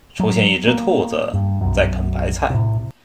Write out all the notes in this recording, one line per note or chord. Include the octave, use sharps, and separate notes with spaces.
F#3
A#3
G2
B1 F#2
A2 C3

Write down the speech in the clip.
出现一只兔子在啃白菜，